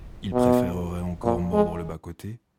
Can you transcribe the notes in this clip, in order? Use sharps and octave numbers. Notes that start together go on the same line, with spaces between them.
B2
A#2
G#3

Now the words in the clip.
il préférerait encore mordre le bas-côté,